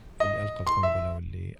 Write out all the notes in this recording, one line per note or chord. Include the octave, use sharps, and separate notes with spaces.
D#5
C6
E5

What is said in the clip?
اللي ألقى القنبلة واللي